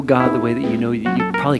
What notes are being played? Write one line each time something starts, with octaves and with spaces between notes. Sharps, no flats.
C4 D#4 E4 G4
G#3 C4 F4 G#4 B4
F#3 A#3 C#4 F#4
A4
A#4